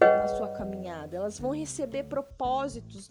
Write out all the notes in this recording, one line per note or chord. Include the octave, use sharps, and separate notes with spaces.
G#4 B4 C#5 D#5 F#5 G5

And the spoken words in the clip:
na sua caminhada, elas vão receber propósitos